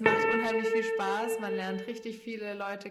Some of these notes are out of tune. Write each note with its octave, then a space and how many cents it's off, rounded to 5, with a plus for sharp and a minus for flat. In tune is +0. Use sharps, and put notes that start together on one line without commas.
A4 +30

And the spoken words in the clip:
macht unheimlich viel Spaß. Man lernt richtig viele Leute